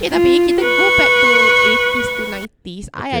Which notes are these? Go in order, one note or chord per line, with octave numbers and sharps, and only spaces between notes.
F4
B4 C#6